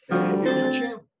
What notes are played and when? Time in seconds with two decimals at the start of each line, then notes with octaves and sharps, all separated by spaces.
0.11 D2 F3 G3 F#4
0.46 C4 C5 A6